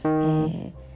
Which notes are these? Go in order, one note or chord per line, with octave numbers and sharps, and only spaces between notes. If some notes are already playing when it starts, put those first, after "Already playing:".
D#3